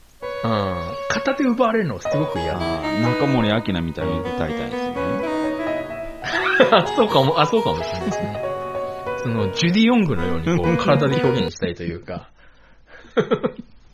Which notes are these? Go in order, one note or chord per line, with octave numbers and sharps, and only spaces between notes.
B4 C#5
D#5
B4 C#5
A#4
G#4
E4
D#4
B4
C#4 A#4
B3
A#3
B3
C#4 B4
E4 B4
D#4
C#5
E4
D#5
E5
F#5
E4
F#4
B5
A#5
G#4 G#5
A#4
B4
A#4
G#4 E5
F#4
G#4 D#5
D#5
F#4 C#5
C#5
B4
A#4
B3
A#3 B4
A#3
B3 B4
A#4